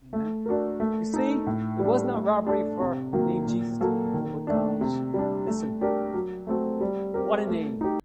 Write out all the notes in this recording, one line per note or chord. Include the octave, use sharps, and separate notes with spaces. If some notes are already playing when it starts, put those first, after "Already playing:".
A3
D4 F#4 A#4
A3
D#4 A4
A2
G3
D4
A3
D4 A4
C3
D#3 F#3 A#3
A#2
F#3 A#3 F#4 A4
D#3
A3 D4
C3
G3 D4
A3
D4 G4 A#4
F#3
A3 C4 F#4 A4
G3
C4 G4 A#4
A3
D#4 G4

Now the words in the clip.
Amen. You see, it was not robbery for the name Jesus to be equal with God. Listen, what a name.